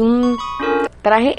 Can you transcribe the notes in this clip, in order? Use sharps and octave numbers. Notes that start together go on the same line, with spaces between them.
C#6
B5 C#6 D#6
C#4 D4 F4 A4 A#4 G#5